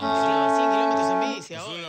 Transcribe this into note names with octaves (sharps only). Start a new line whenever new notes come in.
A3 C#4